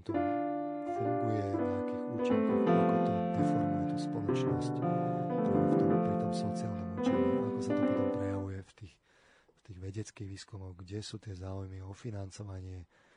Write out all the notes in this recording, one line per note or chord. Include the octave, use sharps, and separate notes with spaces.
E4
D4 F4
F4
G4
D4 F4
E4
B3 D4
B3
A3 C4
G3 B3
F3 A3
D3 F3
C3
B2 D3
D3 F3
B3
A3
G3
D3 F3
E3 G3
F3 A3
B3
C4
G3 B3
D4
C4
B3 D4